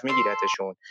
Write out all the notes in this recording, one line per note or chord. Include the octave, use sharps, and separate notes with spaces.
A4 C6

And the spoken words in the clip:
میگیرتشون